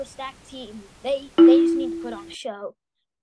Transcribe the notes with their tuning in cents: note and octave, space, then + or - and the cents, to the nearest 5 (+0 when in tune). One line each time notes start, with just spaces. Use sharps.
E4 +20